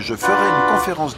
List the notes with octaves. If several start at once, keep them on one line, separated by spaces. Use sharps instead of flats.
D4 F4 F#4 B4 D5 F#5